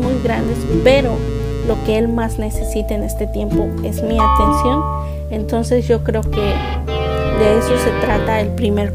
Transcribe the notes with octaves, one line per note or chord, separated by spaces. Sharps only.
A1 C#3 G3
B2 A#3
A5 C#6 D#6
C#2 C3 B3 G4 G#4
F1 E3 C4 F#4 D#5
G4 D5 B5
D#3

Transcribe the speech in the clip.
muy grandes, pero lo que él más necesita en este tiempo es mi atención. Entonces yo creo que de eso se trata el primer